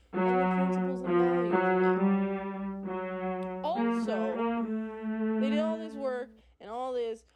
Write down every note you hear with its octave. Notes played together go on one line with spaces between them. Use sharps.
F#3
F3
F#3
G3
F#3
A#3
A3
A#3
A3